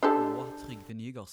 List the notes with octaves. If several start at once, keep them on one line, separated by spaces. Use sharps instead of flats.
D4 G4 A4